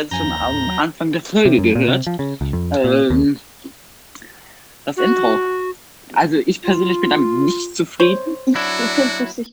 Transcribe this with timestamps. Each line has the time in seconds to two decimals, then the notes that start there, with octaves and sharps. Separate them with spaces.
0.11 F#2 F3 G#5 A#5 G6 A#6
0.23 D#2
0.39 A#1
0.52 A2
0.67 F#3
1.45 C3
1.59 F#2
1.75 A#2
1.88 C3
2.07 F3
2.19 C#3
2.41 C#2
2.53 F2
2.84 A#2
3.10 D#2
4.97 F#4
6.64 F4
8.00 C5 C#5
8.55 F#3 D4 E4 F#4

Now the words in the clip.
jetzt schon am Anfang der Folge gehört. Ähm, das Intro. Also ich persönlich bin damit nicht zufrieden. Ich finde es richtig